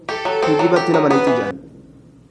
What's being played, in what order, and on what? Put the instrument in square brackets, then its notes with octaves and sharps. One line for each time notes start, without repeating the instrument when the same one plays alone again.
[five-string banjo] G4 [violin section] A4
[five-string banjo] F#3
C4
F#3
G4
F#3
[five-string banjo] B3 [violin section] B4
[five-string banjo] E3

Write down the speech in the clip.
kijibatti nama nayti jaan